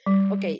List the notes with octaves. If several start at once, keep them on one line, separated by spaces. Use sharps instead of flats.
G3